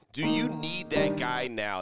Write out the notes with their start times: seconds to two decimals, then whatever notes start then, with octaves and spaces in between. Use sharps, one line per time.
0.23 D#3 A#3 D#4
0.95 D#3 G3 D4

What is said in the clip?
Do you need that guy now?